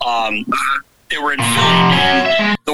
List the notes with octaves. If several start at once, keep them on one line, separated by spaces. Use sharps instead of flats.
A#2
F2 C3
F#3 C#4
E5
G#3